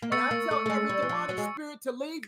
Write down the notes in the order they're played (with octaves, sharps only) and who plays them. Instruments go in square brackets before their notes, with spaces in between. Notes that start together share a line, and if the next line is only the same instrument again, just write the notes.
[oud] A#3
[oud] B3 [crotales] C#6 E6 A6 C#7
[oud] A#3
A3
A3
G#3
G3
E3
F3
F#3
G#3